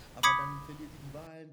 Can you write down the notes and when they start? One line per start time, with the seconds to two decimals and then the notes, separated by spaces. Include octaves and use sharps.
0.23 B5 D6 D#6 G#6 B6 C#7